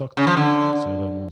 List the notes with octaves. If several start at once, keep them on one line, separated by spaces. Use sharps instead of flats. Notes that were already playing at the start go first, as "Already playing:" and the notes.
C#3
F3
D3